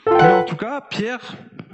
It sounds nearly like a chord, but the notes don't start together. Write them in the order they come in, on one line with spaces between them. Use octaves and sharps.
A4 F4 G5 F#5 B4